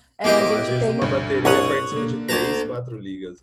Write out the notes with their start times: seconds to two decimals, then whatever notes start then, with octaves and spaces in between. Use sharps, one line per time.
0.24 A#3 B3 E4 G4 D#5
1.02 D2 G2
1.45 C2 C#5 F#5 D#6
1.92 D3 A#3
2.29 D2 A5 A#5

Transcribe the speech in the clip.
É, a Então, às gente vezes, tem. uma bateria participa de três, quatro ligas.